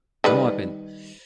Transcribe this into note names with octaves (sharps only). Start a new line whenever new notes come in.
D#3 G3 B4